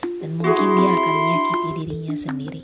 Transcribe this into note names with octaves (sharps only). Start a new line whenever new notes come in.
E4 F#4 G#4 C6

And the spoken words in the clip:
dan mungkin dia akan menyakiti dirinya sendiri.